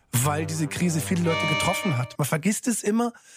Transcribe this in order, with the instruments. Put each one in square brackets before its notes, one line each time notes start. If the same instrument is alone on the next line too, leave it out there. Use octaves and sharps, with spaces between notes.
[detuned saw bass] G2
[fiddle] D#4 D5